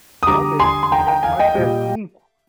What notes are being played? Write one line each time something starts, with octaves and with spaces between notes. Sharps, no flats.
D#6
D3 G3 A#5 D6
G#5 C6
C6
G5 A#5
G5 A#5
F5 G#5
D#5 G5
A#2 G3